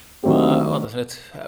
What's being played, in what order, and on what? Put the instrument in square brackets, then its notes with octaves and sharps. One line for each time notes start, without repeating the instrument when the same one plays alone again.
[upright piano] D#3 F#3 A3 D4 G4 [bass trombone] C4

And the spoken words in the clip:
Mä otas nyt,